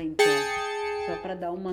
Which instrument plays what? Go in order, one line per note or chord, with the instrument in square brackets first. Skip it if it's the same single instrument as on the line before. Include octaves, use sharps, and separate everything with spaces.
[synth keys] G#4 G5 A5 C#7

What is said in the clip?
então, só para dar uma